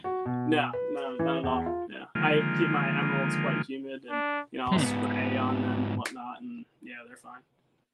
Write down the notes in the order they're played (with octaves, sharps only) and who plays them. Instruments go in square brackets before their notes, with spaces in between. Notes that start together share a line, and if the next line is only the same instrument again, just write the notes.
[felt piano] F#4
B2
B4
E3
E2
F4
[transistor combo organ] D3 D#3 F3 G#3 A#3 F4
[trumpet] D4
[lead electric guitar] G#2 B3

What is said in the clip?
no, no, not at all. Yeah, I keep my emeralds quite humid, and you know I'll Hmm. spray on them and whatnot, and yeah, they're fine.